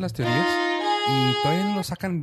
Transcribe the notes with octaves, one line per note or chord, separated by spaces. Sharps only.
D#4 F4
G#4 G#5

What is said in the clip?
las teorías y todavía no lo sacan